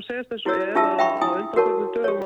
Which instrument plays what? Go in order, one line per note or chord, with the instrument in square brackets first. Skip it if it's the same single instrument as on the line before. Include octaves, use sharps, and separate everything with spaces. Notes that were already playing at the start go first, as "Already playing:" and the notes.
[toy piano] E4 F#4 G#4 C#5 E6
D4 F4 G4 E5 A5 E6
E5 G5 B5 C#6
E4 G#5 D#6
F#4 A#4 C#5 A5 C#6
G4 C#5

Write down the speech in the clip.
að segjast eins og er að á undanförnum dögum